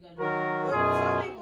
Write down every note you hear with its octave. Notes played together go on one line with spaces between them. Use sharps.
D#3 F#3 F#4 A#4
F#2 B2 F4 G#4